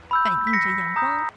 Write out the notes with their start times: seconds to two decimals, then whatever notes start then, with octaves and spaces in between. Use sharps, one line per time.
0.11 B5 E6 G6
0.47 B6
0.53 A#6 C#7
0.96 A#5 D#6 G6